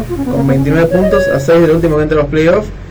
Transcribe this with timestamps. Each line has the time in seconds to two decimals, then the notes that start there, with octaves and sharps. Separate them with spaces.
0.09 F4
0.17 C#4
0.25 B3
0.36 A#3
0.47 B3
0.57 C#4
0.69 C#4
0.80 B4
0.90 C#5
1.01 D#5
1.10 C#5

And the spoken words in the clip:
con 29 puntos a 6 del último que entra los playoffs